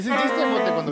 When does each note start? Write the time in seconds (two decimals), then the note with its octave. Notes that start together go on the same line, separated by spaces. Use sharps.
0.09 C#4
0.14 C4 D4
0.28 A#3 C4
0.40 A#3 C4
0.54 A3 B3